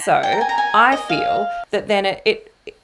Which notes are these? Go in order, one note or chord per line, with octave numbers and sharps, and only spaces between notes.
G5
A#5
G#5
A#5
G#5
D#5
F5